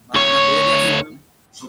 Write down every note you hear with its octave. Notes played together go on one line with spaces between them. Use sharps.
D2 C#5